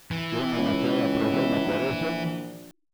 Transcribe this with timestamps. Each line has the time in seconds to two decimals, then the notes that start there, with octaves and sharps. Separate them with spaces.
0.11 E3
0.57 C#2
1.65 A#1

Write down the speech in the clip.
que uno no sea problema por eso,